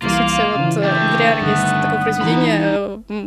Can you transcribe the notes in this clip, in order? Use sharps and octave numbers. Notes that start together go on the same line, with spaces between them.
C2 E3 G3 A#3 F4
C#3 E3
A3 D4 G4
G2 D3 D#3 B3
E3 D#4 B5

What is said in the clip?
По сути, вот э, у Бодряр есть такое произведение э,